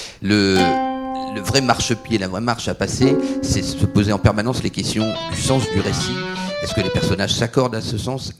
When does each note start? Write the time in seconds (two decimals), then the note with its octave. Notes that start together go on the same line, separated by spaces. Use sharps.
0.56 C4 G5
3.01 A3 C4 C#4 F#4
5.01 E5
5.16 E4
5.33 C#5
5.48 C4
5.63 A4
5.78 F2
6.02 F#3
6.37 F#3
6.49 D5
6.71 E5
6.83 B4
6.96 B4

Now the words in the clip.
Le, le vrai marchepied, la vraie marche à passer, c'est se poser en permanence les questions du sens du récit. Est-ce que les personnages s'accordent à ce sens?